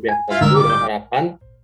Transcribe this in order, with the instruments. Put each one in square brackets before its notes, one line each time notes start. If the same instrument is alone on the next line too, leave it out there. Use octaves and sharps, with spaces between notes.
[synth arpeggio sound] G#5
[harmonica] E4 F4 F5
[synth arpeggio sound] G#2 D3 [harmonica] D#3 A#4 E6
[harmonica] D#3 G3 D6
[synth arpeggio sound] G6